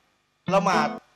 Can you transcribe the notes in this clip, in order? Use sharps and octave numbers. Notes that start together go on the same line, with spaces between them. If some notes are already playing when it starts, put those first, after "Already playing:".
F3
F3 A3 B3 F#5